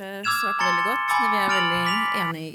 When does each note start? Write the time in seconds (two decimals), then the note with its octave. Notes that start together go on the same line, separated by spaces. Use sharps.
0.23 D6 E6 F6 G#6 E7 F7
0.59 G#5 A#5 C6 A6 C#7 G7
1.08 G#5 B5 D6 E6 A6 C#7
1.49 F6 A6 D7 F7 F#7
1.85 D6 B6 F7